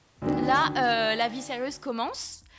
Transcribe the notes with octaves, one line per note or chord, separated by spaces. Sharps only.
D2 D3 D#3